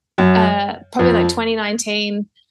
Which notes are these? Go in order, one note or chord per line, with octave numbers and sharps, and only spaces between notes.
F#2 F#3
F2 F3